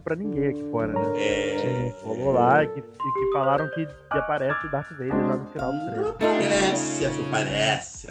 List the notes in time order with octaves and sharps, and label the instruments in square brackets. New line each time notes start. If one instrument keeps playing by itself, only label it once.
[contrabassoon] D3
[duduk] A#4 [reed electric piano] C#5 A#5
[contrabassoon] A#2 [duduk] A4
[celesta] C6
G4
D#6
C5
G6
D5
[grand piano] D#5 G#5 C#6 D6 F6 F#6
D6 E6 F6 G#6 A6
G#3 C4 D4 F#4 G#4
[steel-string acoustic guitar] F5
[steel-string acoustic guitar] A3 D#4 F4 [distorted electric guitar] D4
[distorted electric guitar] C#3